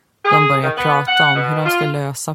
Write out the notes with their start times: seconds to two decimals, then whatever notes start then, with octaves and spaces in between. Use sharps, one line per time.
0.25 G#4
0.63 D#3
0.78 B3
1.07 F#5
1.36 B2
1.66 F4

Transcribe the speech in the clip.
De börjar prata om hur de ska lösa